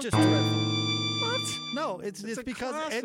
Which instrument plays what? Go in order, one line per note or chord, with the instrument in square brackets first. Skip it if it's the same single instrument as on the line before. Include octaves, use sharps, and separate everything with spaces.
[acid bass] A2 [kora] D#3 B3 C5 [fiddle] D6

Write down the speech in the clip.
Just dreadful. What? No, it's It's it's, because classic.